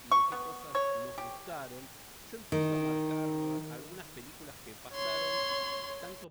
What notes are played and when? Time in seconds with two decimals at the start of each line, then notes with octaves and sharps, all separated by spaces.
0.11 C#6
0.32 B3
0.75 C#5
1.18 G4
2.52 D#3
4.93 C#5 C6